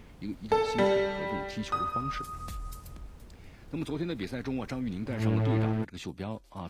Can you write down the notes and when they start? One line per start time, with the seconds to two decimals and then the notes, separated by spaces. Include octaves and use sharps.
0.52 A4
0.78 G3
1.72 D#6
5.03 A2